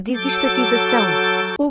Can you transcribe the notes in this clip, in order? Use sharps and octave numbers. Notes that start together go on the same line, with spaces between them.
F#3 A4 D6 G6 A6